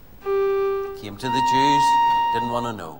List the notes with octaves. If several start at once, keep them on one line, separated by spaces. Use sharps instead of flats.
G4
A#5